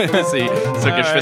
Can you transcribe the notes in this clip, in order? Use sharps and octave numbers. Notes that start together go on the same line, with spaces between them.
E3
F3
F3
G3
A3
C3
A#2
A2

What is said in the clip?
c'est ça que Ah, je fais ouais.